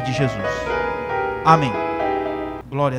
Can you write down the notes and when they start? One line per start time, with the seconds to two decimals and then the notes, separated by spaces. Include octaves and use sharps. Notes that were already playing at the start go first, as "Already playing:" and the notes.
Already playing: D#5 G5
0.14 D#5
0.18 C#5 E5
0.39 C#5
0.44 B4 D#5
0.66 A#4
0.70 G#4 B4
1.09 G4 A#4
1.48 G#4 B4
1.74 E4 G#4
1.99 D#4 G4
2.26 D#4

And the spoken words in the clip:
de Jesus. Amém. Glória